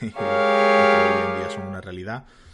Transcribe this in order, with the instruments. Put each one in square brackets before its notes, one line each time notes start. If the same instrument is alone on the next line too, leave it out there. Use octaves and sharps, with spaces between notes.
[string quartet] G#3 G4 G#4 A#4 C#5 F5